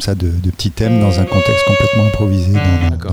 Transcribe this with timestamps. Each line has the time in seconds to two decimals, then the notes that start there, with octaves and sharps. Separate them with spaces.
0.83 F3
1.30 C#5
2.55 D3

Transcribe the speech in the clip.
ça de, de petits thèmes dans un contexte complètement improvisé dans, dans- D'accord.